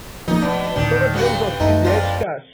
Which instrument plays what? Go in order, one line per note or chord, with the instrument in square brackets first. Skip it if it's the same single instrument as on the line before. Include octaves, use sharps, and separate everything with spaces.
[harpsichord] A#1 [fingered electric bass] F3 A3 [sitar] D#4
[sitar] B2 [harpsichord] D4
[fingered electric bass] D2 A2 [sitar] D#3 [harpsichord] D4
[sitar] G2 C4 F#4
[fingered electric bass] F#2 [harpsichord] A3 D#4
[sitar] F2 F4 [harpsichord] D4 C5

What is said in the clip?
Então nós vivemos uma crise ética